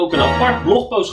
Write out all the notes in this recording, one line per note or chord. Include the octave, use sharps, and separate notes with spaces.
E2 D#3 A#3 C#4 A#5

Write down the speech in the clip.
ook een apart blogpost